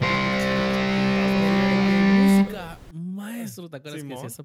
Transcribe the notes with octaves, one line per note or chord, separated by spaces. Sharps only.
G3 C5